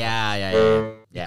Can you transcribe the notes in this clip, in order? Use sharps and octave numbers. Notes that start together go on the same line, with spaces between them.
A2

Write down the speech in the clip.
Ja, ja, ja. Wie ja.